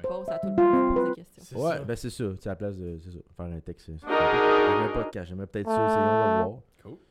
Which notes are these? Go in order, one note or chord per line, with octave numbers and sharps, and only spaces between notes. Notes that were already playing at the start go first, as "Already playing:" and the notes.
C5
E5
G3
F4
C4
B4
D4 D#4 F#4 G#4 A#4 D#5
A3